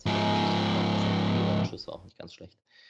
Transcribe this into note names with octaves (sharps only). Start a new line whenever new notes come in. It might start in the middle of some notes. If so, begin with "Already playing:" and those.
G#2 F3